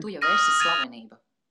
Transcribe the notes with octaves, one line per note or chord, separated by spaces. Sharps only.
D#6 F6 A#6 D#7
G#6 A6 D#7 F7